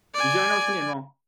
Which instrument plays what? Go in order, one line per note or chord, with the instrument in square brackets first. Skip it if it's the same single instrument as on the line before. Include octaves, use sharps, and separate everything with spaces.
[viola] D5 G#5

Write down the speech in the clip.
你去安装充电桩，